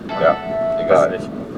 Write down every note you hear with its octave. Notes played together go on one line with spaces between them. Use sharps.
A4 E5 F#5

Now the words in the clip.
Ja, egal. ich nicht.